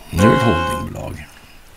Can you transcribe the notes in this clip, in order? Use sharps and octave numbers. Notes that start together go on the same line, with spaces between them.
C#4 F#4 C5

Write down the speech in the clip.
Nu är det ett holdingbolag